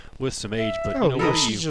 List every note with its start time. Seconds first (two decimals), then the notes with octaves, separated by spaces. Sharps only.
0.58 E5
1.19 A4 A#4 D#5 B5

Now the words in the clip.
with some age. But oh you know, yeah, she's you?